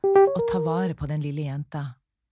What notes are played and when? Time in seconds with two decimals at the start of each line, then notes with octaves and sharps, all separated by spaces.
0.04 G4
0.16 G4
0.27 C#5
0.39 A#4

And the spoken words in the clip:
å ta vare på den lille jenta